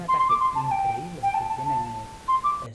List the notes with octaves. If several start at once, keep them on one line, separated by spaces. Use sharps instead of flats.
C6
C6
D6
C6
A5
A5
G5
G5
A5
A5
A5
C6
D6